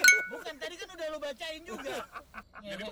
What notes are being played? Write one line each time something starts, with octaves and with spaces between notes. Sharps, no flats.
F#6 C#7